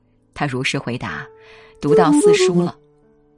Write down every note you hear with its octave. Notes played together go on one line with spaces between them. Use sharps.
A4
D4
G#4
F#4
F3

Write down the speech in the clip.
她如实回答：“读到四书了。”